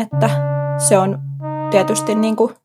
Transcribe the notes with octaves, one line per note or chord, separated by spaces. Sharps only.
C#3 D4
D#4